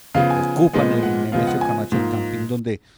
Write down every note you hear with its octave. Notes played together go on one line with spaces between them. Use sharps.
C#3 F3 B3 F5
G#5
A#2 F3 G#3 B3
F#5
C#3 F3 G#3 B3 F5
F#5
G#5
G#2 F3 A#3